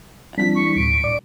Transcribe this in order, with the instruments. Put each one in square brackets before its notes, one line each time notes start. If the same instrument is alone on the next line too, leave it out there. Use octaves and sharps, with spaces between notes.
[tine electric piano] G3 C4 D4 [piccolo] B6
[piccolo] C#6
[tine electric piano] D2 A2 [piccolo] D7
[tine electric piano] D5 D6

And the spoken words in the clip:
ähm,